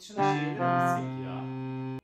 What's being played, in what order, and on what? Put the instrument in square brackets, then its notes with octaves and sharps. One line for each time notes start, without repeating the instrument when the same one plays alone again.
[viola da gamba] D3 [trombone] G3
[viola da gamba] C3 [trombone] F3
[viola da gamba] C3